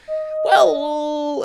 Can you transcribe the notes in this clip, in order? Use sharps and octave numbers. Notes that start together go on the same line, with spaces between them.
D#5